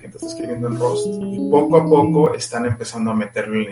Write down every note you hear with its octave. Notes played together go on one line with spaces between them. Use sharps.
E4
E4
B2
E4
G#4
G3
G3
C#4
D#4
E3
D#4
E3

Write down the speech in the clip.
gente está escribiendo en Rust y poco a poco están empezando a meterlo en la